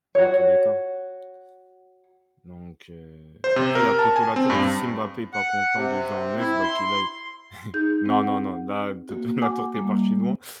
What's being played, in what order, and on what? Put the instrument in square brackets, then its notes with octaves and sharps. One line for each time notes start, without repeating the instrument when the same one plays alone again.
[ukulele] F#4 C#5
[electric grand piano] C5
C3
A#4
A5
G#5
C4
G2
[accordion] F#5
C3
E4
C6
[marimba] D#4 G#4 G6
C4 F#5
A#3 F#4
F#5 G#5 D6
G3 A#3